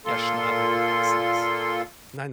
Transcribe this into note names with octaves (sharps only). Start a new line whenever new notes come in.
A#2 A#3 F4 A4 C6